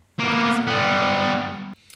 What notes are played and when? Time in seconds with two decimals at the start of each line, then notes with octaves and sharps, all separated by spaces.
0.20 A#3 B3
0.67 G3 B3